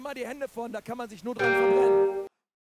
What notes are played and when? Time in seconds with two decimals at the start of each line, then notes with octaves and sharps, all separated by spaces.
1.39 G3 A#3